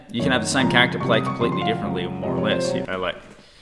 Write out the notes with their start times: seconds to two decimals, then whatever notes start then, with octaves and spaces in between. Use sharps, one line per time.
0.19 F#2 D#3 F#3 C#5
0.59 C#2 C#3 F3 A#5
1.00 C2 C3 F#3 C#6
1.13 D#6
1.26 C#6
1.41 D#2 C#3 F3 C6
1.52 C6
1.61 F5
1.72 F5
1.83 C#2 C#3 F#3
2.23 C#2 C3 F3 D#5
2.37 C#5
2.51 C5
2.65 C3 F#3 C#5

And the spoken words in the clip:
You can have the same character play completely differently, more or less. You know, like,